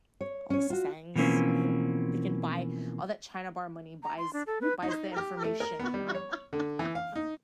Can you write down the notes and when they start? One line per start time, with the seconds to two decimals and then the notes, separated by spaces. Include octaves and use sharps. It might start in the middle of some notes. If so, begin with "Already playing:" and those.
0.21 C#5
0.50 C#4 C#5
0.70 F4 F#4
1.16 B2 E3 F3 A#3 C4 C#4
4.03 A#5
4.18 C6
4.33 D4
4.47 A4
4.61 B4
4.83 D#4
5.17 G4
5.44 A3
5.60 A#4
5.80 B3
5.94 G3
6.15 C#5
6.53 D3
6.79 E3
6.95 F5
7.15 D#4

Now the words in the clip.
All the sasangs. Mm-hmm. They can buy all that China bar money buys buys the information, you know.